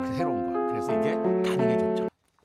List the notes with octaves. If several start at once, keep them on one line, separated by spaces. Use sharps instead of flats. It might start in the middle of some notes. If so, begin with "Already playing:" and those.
Already playing: C4
F4
G#4
A3
F#3
A3